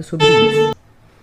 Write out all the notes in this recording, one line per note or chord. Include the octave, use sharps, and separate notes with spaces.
D3 A4
A#3